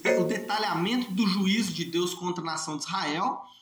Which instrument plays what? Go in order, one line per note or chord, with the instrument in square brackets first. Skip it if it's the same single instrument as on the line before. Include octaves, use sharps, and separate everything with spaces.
[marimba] A#3 F#4 A4 C5 C#5 D#5